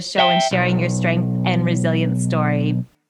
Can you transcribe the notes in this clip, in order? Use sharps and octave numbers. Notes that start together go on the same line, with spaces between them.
E5 G5
B1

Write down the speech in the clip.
show and sharing your strength and resilience story.